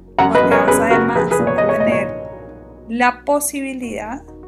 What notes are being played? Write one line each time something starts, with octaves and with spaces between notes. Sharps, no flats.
F#2 F#5 A#5
B4 D#5
F#2
A#4 C#5
F#2 G#4 B4
C#3 F#4 A#4
A#1 G#4 B4
G#4 B4
A#2
C#5
D#5
G#3
C#5
D#5
A#2
C#5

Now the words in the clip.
porque vas además a tener la posibilidad,